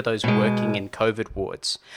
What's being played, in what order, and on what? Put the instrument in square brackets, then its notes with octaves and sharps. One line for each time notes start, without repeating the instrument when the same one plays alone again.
[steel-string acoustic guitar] B2 G#3